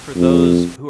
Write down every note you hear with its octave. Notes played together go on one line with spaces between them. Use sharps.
F2